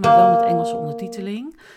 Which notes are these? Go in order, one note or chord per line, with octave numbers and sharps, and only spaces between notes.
A#3